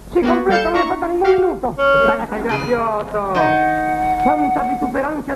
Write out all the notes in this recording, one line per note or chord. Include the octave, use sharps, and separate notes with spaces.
A#3 B3 F#4
G3 A4 F5 G6 C#7 E7
D4 E4 A#5 C#6
F#4 G4 F5
C#4
C#3 G#4
D#3 D#4 F#5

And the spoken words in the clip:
Sí, completo, no le falta ningún minuto. ¡Hágase gracioso! Santa vituperancia